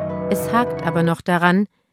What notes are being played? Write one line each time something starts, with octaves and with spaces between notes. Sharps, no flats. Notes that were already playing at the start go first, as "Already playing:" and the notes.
Already playing: F#1 F#2 D#3 A3 C#4 D#5
B4
F#1 E2 C#3 E3 A3
B4
C#5
B4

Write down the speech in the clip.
es hakt aber noch daran,